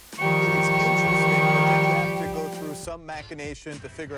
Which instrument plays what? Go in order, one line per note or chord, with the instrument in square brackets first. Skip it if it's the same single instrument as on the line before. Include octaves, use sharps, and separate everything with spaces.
[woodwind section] D#3 [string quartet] F3 G3 G4 [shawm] C#6